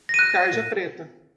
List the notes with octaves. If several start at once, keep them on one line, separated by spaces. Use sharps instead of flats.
F#6 A#6 D#7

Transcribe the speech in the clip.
tarja Sim. preta.